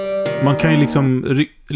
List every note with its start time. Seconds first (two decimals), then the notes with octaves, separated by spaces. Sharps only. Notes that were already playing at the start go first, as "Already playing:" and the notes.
Already playing: G3 D5
0.26 D#3
0.59 D#2